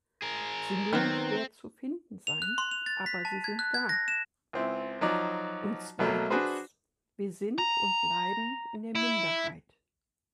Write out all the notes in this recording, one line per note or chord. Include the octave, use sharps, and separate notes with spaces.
G#4 A#4
D#3 F#3 B3 C4
F7
F#6
C6
F7
A6
B6
A5
G#6
F#6
G#6
A#6
E7
C#2 C4 E4
F3 F#3 D#4 F#4 D5
B2 F#3 A3 A#3
D4 F#4 G#4 B4 C5
A#5
E4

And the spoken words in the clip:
Sie mögen schwer zu finden sein, aber sie sind da. Und zweitens, wir sind und bleiben in der Minderheit.